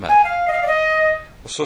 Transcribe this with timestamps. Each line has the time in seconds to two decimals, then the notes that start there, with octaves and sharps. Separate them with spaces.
0.08 G#5
0.24 F5
0.47 D#5
0.52 F5
0.63 D5
0.67 D#5